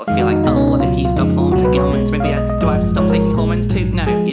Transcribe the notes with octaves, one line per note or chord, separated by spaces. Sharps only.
F2 D#3 G#3 F5
F#4
D#4
C#2 B2 G#3 D#4
C#4
C#4
C#2 B2 F#3 F4
F4
F2 C#3 F3 G#3 D#4
F4
C#2 B2 F#3 F#4
B4
C#5
B1 B2 G#3
F5
B1 B2 G#3 D#5
D#5
D#5
G#1 F#2 F3 G#3 D#5
G#1 G#2 F3 G#3 C#5
A#4
A#1 A#2 G#3
A#1 G#2 F#3
F3 G#3 G#4